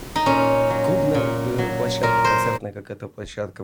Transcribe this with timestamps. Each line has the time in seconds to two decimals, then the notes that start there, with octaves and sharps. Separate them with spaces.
0.16 D#4
0.26 A#2 C#4
0.70 F#3
1.14 A#2
1.58 F#3
2.03 A#2 A#4
2.24 C5